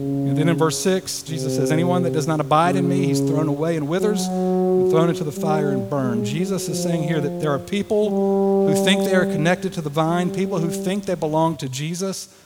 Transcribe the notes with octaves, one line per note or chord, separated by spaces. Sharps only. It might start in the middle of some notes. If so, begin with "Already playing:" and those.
Already playing: C#3
C3
C#3
F#3
G3
G#3
F#3
F3
G3
G3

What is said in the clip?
And then in verse 6, Jesus says, Anyone that does not abide in me, he's thrown away and withers and thrown into the fire and burned. Jesus is saying here that there are people who think they are connected to the vine, people who think they belong to Jesus,